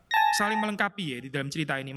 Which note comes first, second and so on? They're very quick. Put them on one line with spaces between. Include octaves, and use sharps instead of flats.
A#6 A5 G#5